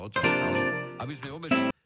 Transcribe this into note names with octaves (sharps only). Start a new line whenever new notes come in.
C5
C3 F3 A#3 D4 F4 D5
D5
A2 G3 C4 E4 E5